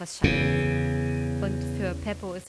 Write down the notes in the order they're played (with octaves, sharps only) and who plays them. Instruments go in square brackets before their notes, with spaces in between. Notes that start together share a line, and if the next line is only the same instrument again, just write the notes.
[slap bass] E2 C#3